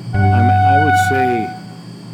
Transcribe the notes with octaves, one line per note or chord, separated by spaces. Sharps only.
G2 F#5